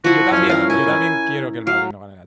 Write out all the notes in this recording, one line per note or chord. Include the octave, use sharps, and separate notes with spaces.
F3 E4 F#4
C#4
C#4 A#4 F5
E4 G#5
F#3 F5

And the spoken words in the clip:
Yo O sea, también, no yo que- también quiero que el Madrid no gane la